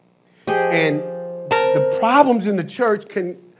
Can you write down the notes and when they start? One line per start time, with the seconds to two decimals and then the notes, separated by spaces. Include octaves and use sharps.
0.47 F3 G4 G#4 D#5
1.51 C4 A#4 A5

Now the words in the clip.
And the problems in the church can,